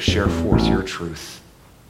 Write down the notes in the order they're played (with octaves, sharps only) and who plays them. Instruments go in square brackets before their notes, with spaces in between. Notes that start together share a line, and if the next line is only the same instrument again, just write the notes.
[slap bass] F2
E2
A1 B2